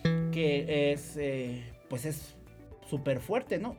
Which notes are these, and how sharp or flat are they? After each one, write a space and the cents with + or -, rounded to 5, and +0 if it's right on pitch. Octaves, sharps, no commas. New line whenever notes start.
E3 -5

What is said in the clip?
que es, eh, pues es súper fuerte, ¿no?